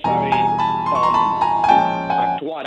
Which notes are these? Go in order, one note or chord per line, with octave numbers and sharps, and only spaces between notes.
E2 B2 G3 G#5 A#5
G#5 A#5
A5 B5
C6
C#6
A#5 C6
A5 B5
G#5 A#5
G#5
A#2 F3 G#3 C#4 G5 A5
F#5 G#5